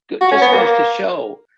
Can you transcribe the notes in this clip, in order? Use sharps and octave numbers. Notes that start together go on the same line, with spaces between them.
F#4
C#4
B3
A#3